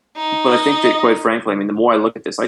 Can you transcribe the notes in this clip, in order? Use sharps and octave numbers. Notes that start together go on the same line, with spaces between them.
D#4
D#5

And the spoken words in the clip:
But I think that, quite frankly, I mean, the more I look at this, I